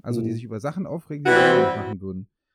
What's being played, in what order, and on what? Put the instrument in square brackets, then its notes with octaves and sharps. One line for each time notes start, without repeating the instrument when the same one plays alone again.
[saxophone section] F#4
E3
G3
G4
C4